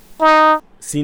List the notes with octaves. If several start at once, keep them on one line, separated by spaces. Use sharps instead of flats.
D#4